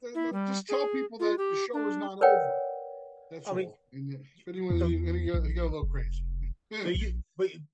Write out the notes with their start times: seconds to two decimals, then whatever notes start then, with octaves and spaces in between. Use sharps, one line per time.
0.15 E4
0.33 G3
0.69 G#4
1.20 F4
1.38 G4
1.73 D4
2.21 A#4 B4 C#5 D5 F#5 G5
4.70 E2
5.34 A#1
5.82 F1
6.95 A#1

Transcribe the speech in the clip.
that, just tell people that the show is not over. That's I all. Mean, and if anyone, so, he, got, he got a little crazy. but, you, but